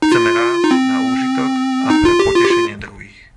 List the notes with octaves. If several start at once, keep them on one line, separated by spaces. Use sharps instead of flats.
D#4
F4
D#4
C4
D#4
F4
G4
F4
G4
F4